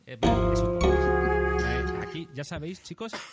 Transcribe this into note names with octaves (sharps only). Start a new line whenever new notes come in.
G#1 D#2 D#3 F3 A#3 E4 F4
C#2 F#2 F#4 G#4 C#6